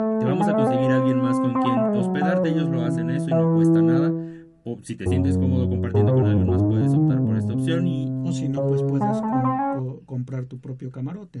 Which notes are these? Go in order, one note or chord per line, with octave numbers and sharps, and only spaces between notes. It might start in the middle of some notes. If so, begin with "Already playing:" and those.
Already playing: A3
F#3
G#3
A3
C4
C4
C4
A3
G#3
F#3
F#3
E3
E3
F#2
G#2
C3
G#2
F#2
F#2
G#2
A2
C#3
D#3
C3
A2
G#2
C3
C#3
G#3
A3
A3
C4
C4
C#4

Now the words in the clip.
te vamos a conseguir a alguien más con quien hospedarte. Ellos lo hacen eso y no cuesta nada. O si te sientes cómodo compartiendo con alguien más, puedes optar por esta opción y... O si no, pues puedes comprar tu propio camarote.